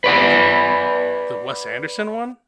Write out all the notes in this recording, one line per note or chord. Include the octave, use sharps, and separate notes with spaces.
B4 D5 F#5